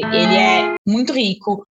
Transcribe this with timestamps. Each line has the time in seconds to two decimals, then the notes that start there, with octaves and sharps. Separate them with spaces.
0.03 A3
0.25 G#4
0.46 F4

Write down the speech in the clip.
Ele é muito rico.